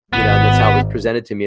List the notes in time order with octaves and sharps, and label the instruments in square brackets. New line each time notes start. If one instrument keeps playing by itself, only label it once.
[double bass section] G#1 [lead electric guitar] B3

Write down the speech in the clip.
you know, and that's how it was presented to me.